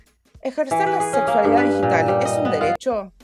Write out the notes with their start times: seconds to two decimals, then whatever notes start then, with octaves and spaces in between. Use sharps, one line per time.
0.71 E3
0.86 B4
1.00 G#4
1.13 C#4
1.27 A#3
1.45 G2
1.57 B4
1.83 A#2
2.08 G3
2.25 D#5
2.45 B3
2.61 F4